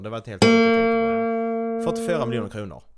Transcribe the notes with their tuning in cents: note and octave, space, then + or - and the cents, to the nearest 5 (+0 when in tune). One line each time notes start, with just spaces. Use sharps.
A#3 -35